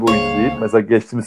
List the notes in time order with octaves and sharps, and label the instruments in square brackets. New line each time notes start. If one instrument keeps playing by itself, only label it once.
[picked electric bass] C#2 A#3 [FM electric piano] G#4 C5 [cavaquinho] C#5 [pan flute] F5